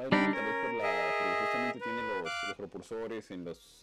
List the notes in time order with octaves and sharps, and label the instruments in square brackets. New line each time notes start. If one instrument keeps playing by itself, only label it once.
[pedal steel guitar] G3 D4 D#4 [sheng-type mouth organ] G5 B5
[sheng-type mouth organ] C#4 [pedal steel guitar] A#4
[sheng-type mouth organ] G#4 D#5 E5
B4
F5 D6 F#6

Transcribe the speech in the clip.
a Iron Man tal vez por la, porque justamente tiene los, los propulsores en los,